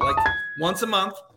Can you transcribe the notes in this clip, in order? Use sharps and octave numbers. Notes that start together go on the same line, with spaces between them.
C#6
D#6
A5
G#6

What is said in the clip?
Like once a month,